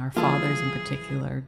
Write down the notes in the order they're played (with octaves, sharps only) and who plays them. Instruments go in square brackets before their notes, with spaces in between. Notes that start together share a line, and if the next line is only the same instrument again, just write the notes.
[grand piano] E3 F3 G3 [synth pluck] A#3 [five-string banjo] F4 A4 [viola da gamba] G#4